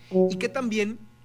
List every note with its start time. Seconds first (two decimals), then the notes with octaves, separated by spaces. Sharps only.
0.13 F#3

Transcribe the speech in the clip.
y que también